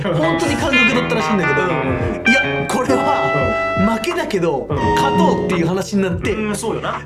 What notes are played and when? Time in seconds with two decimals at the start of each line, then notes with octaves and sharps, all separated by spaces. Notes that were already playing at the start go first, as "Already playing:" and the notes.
0.23 E3
0.44 A#2
0.73 F4
0.92 E2
1.20 D#3
1.43 D4
1.70 C3
1.83 F2
2.26 G5
2.44 C#3
2.89 C#4 G4 E5
4.77 E2 G#2 A#5
5.15 F#3